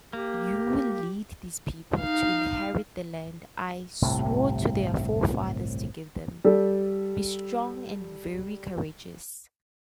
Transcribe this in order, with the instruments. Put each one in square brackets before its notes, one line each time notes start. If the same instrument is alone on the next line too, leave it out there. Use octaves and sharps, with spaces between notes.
[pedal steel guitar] A#3 [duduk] G4
[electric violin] D#4 F5
[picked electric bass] G1 C2 A2 C3
[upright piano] G3 A4